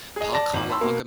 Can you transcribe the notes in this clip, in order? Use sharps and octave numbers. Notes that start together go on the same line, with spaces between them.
G#4 D#5
D5 A5 A#6
G#1 F#7
A5 B5 C6 E6
B2 A#3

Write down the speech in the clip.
Parkanlagen.